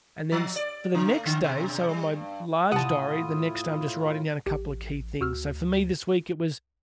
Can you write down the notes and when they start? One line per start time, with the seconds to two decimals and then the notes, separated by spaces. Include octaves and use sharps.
0.32 F3
0.56 D5
0.95 C#3
1.10 A3
1.26 D3
1.44 B2
1.89 G3
2.13 G2
2.72 A2 C3 E4 F4 F#5 A5 D#6
4.46 A1 G4
5.21 D2 F#4 E6 F6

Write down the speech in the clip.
And then for the next day, so on my large diary, the next day I'm just writing down a couple of key things. So for me this week, it was